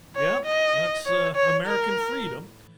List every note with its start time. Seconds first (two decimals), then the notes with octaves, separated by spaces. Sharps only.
0.16 C#5
0.45 D#5
1.06 C#5
1.35 C#5
1.66 A#4